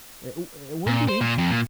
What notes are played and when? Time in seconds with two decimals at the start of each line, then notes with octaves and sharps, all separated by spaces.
0.87 A#2
1.08 C5
1.21 A#2
1.38 F2
1.51 A#2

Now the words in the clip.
É, o, é o ambiente